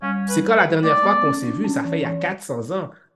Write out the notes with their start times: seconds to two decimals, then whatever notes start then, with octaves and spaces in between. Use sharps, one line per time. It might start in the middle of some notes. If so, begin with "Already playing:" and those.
0.02 G3 C#4
0.30 B4
0.56 B4
0.84 A3 D5
1.03 B3
1.23 C#4
1.44 D4
1.64 C#4
1.84 E3
2.04 E3